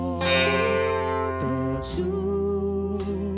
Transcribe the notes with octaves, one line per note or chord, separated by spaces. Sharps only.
C3 C4